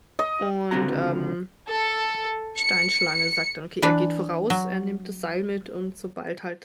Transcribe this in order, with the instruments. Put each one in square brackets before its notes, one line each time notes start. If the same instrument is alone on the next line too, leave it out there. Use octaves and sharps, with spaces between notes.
[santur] D#5
[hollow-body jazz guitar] C#2 D3 C4 F#4 A#5
[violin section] A4
C#7
[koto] E3 D4 B4
F#3